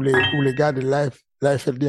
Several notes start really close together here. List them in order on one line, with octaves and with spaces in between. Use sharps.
G#6 A#6 E7 G7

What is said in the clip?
les, où les gars de l'AFLD